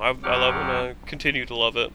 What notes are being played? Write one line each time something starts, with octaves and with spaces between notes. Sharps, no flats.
F2 F#3 G4 F#5 D6 F6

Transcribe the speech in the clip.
I, I love it and I continue to love it.